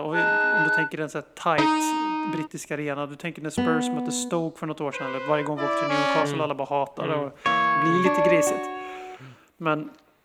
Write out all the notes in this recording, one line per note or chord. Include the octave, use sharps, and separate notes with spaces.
D#4 G#4 A5 F#6
D#4
B3
B4 C5
E4 D5
C#4
E3 A#3 C#5
D4
F#4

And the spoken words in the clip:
Och om du tänker en sån här tight brittisk arena. Du tänker när Spurs mötte Stoke för något år sedan. Eller varje gång vi åker till Newcastle Mm. alla bara hatar det. Mm. Och det blir lite grisigt. Men